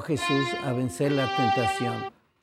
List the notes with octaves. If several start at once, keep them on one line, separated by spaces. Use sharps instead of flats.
F4
G4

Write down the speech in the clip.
Jesús a vencer la tentación.